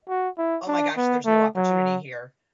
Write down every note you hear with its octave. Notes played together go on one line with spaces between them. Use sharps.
F#4
E4
D4
B3
A3
F#3